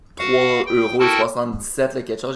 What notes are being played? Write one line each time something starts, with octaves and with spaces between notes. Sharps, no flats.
F#4 F5 F#5
G5
E4 F#4 A4 A#4 G5 A5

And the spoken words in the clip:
3 euros et 77 là, quelque chose.